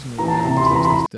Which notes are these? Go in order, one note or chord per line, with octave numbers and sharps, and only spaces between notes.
E3 A#5
A5
C3 A#5
C6
E3 B5
A#5
B5